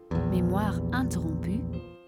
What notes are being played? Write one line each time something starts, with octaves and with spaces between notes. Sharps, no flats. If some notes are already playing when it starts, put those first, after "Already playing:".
A#1 E2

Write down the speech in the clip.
mémoire interrompue,